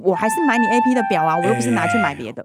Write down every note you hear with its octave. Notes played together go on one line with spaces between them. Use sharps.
A5
G5
F5